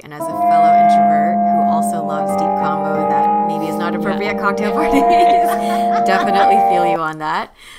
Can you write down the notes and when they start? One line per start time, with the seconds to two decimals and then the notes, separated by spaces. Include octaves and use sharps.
0.20 E4
0.31 G#2 F4
0.64 F3 G#3
0.97 G#2
1.30 F3 G#3
1.63 G2
1.95 G3
2.19 G4
2.28 G2 G#4
2.61 G3 A#4
2.93 G#2 G#4
3.27 G3
3.60 G#2
3.93 G3
4.25 G2 A#4
4.47 A#4
4.58 F3 G#3 G#4
4.79 E4
4.91 G2 F4
5.24 F3 G#3
5.57 A#2
5.90 G3
6.22 A#2 G4
6.56 G3